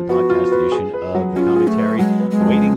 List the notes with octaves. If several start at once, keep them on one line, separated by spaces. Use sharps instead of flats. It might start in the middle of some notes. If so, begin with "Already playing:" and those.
Already playing: F3
B3 F#4
F4
B4
G#4
B4
F#3
C#4 F4 F#4
G#4
A3
B4
F#3 G#3
B3
G#3
F2